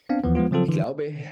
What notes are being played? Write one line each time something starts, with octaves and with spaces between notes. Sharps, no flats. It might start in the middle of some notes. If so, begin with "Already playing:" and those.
B3 C4 D4 F5
D#2 E3 F3 B3
F3 G#3 B3 F4
C#3 F3 F#3 C4 F4 A4
D3 E3